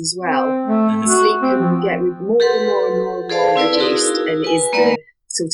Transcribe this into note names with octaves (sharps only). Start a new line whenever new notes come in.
C4
A3
F#4
C4
F3
G4 A4 B4 F#5 C6
G#4 A4 C5 D5 F5 A5
C4 E4 B4 D5
D#4 E4 F#4 G#4 A#4
B4 G#5
G#3 A#3 B3 B4 D5 F#5